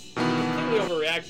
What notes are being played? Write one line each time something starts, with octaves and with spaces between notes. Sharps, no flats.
B2 D#3 E3 B3